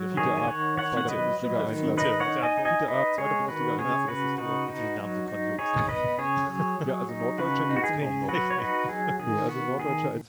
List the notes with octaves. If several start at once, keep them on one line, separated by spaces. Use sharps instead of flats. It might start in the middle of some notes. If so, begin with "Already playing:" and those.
Already playing: F#3
D#3 G#4 C#5
G#5
D#3 C#5 F#5
D#3 C#5 F#5
F#5
F#3 B4 D#5
F#3
D#3
D#4 B4 D#5
C#5 F#5
D#4
D#5 G#5
D#4
D#5 G#5
D#4 B4 D#5
G#3 G#4 C#5
D#3 F#4 B4
C#3 G#4 C#5
C#3 F#4 B4
D#4 F#4 B4
D#4
F#3
D#4
D#4 G#4 C#5
B3 B4 D#5
C#3 G#4 C#5
F#3
F#3
D#4
C#3 F#4 B4
D#4
F#4
G#4
C#3
F#3 F#4 B4
C#5
D#4 F#4 B4
F#3 G#4
D#3 G#4
B3 F#4
D#3 G#4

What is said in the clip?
Ja, Fiete ab, zweiter. Bundesliga-Einsatz. Fiete hat ja ein Tor. Fiete ab, zweiter Bundesliga-Einsatz, Ja. erstes Tor. Ich finde den Namen so grandios. Ja, also Norddeutscher geht's kaum noch. echt nicht. Nee, also Norddeutscher als